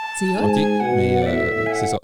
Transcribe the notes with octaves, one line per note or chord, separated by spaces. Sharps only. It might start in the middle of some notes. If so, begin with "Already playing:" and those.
Already playing: A5
G#2 G#5
A5
G#5
B2 F#5
D5
A2 E5
G#5
F#5